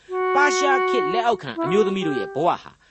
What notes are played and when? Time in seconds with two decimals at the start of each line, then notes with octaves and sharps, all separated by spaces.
0.09 F#4
1.55 E4
1.66 F#4
1.99 G4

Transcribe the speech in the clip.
ပါရှားခေတ်လက်အောက်ခံအမျိုးသမီးတို့ရဲ့ဘဝဟာ